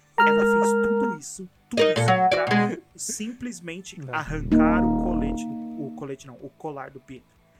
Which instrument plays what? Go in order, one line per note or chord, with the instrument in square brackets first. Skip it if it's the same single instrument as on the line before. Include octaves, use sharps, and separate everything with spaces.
[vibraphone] G#3 A#4 [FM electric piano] A#5 F6
[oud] D#4 A#4 D#5
A#2 A4
F#3
F#4 D5
B2 G#3
[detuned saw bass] D#1
[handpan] A#3 D#4